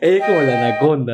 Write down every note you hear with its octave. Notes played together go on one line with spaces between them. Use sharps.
D#5 G5